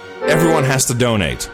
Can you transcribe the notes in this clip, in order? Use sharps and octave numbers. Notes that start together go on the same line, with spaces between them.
A#3 B3 G4 A4 C5